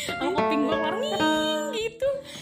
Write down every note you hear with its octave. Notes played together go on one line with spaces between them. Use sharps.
F5
A3
C#5
D#4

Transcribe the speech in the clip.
Sama kuping gue keluar ning gitu